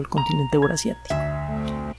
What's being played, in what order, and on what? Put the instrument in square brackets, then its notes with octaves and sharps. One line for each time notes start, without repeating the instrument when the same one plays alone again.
[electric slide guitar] A#5
[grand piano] G#6
[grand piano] D2 [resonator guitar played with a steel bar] E5
[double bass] A3 C4